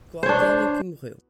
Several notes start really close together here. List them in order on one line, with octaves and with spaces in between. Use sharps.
C5 C#5 D4